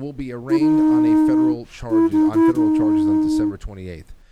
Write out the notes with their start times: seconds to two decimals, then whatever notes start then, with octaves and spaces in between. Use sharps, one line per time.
0.50 E4
0.59 D#4
1.91 E4
2.13 D#4
2.34 E4
2.56 D#4